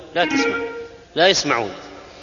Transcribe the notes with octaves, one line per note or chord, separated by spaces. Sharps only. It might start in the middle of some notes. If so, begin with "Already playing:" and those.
D#4
C#4
A#4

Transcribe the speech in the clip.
لا تسمع لا يسمعون.